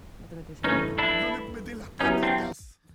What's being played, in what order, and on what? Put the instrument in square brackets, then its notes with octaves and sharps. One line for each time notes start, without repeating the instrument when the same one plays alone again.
[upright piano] G2 E3 A3 [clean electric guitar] C#4 D#4
[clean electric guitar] D4 E4
[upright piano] F#3 B3 E4 G4 [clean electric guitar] C#4 D#4
[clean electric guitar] C4 D4